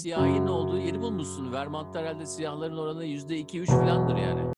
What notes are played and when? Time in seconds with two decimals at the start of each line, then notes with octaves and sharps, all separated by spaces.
0.16 F#2 C#3 F#3
3.68 E1 E2 B2